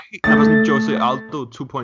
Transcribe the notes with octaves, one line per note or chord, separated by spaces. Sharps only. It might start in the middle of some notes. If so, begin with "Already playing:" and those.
A3 A6